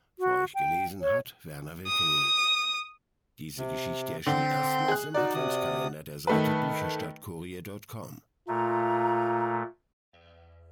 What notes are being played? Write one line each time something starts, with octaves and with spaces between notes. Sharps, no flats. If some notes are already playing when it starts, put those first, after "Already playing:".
F#4
G5
C#5
D#6
C3
D3 C4 C6 G6
G#4 F#6
D#4 F#4 D5
C3 D#6
D#3 A3 B4
A#2 A3 F4 A#5